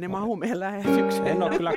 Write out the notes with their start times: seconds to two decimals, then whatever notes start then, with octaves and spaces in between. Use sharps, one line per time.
0.84 G3 C#4 A#4 C#5